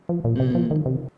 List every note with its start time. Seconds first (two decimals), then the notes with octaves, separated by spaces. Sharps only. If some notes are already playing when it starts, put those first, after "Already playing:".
0.09 F3
0.24 A#2
0.40 C3
0.55 F3
0.71 D#3
0.86 C3